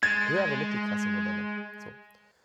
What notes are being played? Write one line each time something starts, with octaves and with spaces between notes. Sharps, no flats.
G#3 G#6 A6